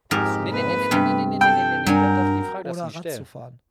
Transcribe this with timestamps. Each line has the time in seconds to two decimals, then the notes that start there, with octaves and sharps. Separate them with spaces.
0.11 F2 G#2 G4 A#4
0.51 B4
0.91 G2 C3 G3 B3
1.41 A4 G5
1.86 G2 F#3 D4 A#4 G#5